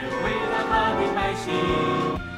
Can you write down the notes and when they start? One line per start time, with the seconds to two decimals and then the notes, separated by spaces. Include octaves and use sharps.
0.11 B2 B4 C5 C#6
0.39 C4 D4 F#4 A#4
0.85 D3 F3 G3 A3 C4 C#4
1.18 A4
1.46 F#2 B2 D#3 D#4 F#4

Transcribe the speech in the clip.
为了他的百姓，